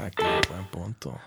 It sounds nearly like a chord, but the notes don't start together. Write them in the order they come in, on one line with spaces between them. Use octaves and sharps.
A4 A5 D#5 G4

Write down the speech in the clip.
Ah, qué buen punto.